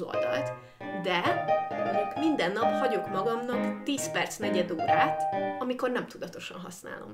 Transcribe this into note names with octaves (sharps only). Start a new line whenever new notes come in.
C5 D#5
B2
G3 D4
D#3 D5 F5
D#5 G5
G#3 D4 F5
D#5
D5 F5
D#5 G5
D#3 F5 G#5
G#3 D4 D#5 G5
D#3
G#3 C4 D#4
D#3
G#3 C4 D#4
F5
D#3 D#5 G5
G3 D4